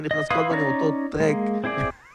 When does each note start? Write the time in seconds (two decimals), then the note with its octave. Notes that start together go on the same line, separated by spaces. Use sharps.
0.11 D#5
0.30 E4 B4 F5 C6 D#6
0.51 C#4 D#4 C#5 D5 A#5
1.20 G#3 A#3
1.64 C4 E4 G#4 D5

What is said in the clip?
נכנס כל הזמן עם אותו טרק,